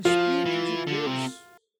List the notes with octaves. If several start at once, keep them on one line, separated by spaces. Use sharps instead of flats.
F3 F4
E3
D3
C3